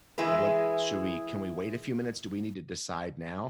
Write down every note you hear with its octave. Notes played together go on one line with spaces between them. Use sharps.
E3 G#3 E4 G#4 B4